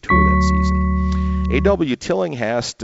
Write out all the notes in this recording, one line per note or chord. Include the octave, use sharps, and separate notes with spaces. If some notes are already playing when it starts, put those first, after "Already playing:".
D2 F#3 C#6 B6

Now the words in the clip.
Tour that season. A.W. Tillinghast,